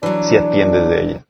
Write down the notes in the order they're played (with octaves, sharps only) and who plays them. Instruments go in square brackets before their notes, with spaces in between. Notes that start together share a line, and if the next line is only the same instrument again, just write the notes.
[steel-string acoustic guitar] E3 F#3 [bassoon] D4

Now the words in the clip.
si atiendes de ella.